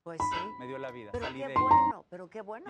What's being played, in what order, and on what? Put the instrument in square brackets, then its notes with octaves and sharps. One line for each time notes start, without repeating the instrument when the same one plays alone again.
[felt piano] B5
C6
A#5